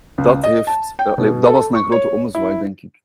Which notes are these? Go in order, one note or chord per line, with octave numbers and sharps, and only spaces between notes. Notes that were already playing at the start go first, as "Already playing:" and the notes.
C#2
D#5
A5
G5
B2
A4
C#6
C#5
E4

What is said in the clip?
dat heeft, uh, dat was mijn grote ommezwaai, denk ik.